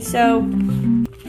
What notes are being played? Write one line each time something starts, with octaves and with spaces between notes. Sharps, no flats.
F3
C4
G3
G3
C3
A#3